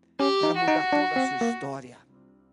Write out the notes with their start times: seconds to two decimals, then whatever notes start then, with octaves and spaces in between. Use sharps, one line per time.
0.19 C#4 G4
0.43 D#4
0.56 F#4
0.68 D#4
0.93 D4
1.16 C4
1.41 A#3